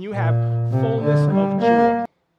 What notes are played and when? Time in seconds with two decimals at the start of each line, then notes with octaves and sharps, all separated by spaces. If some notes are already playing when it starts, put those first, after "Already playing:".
0.13 A#2
0.71 C3
1.01 D3
1.31 G3
1.61 A#3